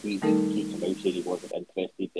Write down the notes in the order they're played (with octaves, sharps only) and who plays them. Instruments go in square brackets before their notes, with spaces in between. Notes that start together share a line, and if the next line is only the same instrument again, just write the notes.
[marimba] D#3 G3 A3 D#4 A4 A#4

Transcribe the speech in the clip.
He he, he came out said he wasn't interested.